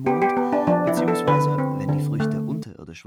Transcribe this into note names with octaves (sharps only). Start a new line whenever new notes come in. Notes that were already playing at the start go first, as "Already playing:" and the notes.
B3 G4
G4
B3
D4
F3 D4
E4
B3
A4
D3 B4
C4
D3
A3